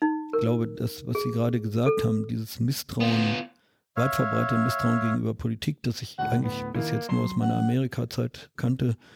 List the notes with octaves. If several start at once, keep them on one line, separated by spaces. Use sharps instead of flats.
D#4
A#4
G#4
A4
B3 F4
C#5 E5 F5
D2 A2 F#5
B3
D#3 A#3 E4
F#3 A5 A#5 C6
F#5